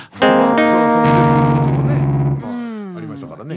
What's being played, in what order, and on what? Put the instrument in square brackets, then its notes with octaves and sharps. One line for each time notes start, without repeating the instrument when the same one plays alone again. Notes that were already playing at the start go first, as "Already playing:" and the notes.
[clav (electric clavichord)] G#3 C4 [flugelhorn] A#3
[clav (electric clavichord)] D#4
[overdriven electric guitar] C#2 D#3